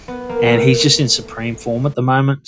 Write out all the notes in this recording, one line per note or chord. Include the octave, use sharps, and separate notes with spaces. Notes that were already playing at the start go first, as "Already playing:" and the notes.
B3
A#3
A#3
A3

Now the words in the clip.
and he's just in supreme form at the moment.